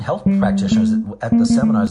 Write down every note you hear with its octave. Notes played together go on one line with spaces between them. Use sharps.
G3
A3
A#3
A#3
A3